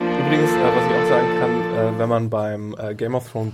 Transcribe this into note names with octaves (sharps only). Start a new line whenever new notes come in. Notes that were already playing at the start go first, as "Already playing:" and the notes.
Already playing: F3 A#3 D4
A4